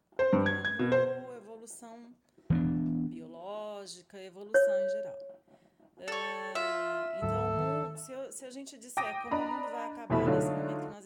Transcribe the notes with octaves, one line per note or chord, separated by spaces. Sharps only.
C5
G2
G#6
G#6
B2
C5
E3 B3 D4
C#5
A4 C#5
F4 E5
D2 G#2 F#3 A4
D#3
G5 D6 D#6 A#6 D7 D#7
D4 D#5 A#5 B5
F1 B2 E3 A3 E5 B5
D3 F#3 A3 D4 D#4 F4